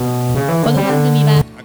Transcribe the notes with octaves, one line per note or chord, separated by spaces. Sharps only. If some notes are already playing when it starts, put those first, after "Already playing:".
Already playing: B2
C#3
E3
D3
G3
D3